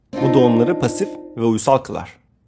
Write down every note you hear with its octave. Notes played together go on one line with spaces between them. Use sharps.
C4 D4 D#4 F4